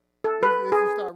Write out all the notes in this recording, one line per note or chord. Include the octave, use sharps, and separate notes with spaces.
A4
B4
G#4